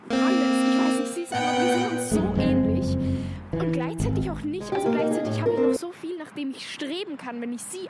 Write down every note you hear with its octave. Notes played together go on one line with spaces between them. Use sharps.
A#3 C4
A#2 B3 F#5 G5
F#2 G#3 A3
F#1 F2 G#3 C4
E3
G#1
G#3
G4
A#3
D#4
G#4
A2
A#4
C4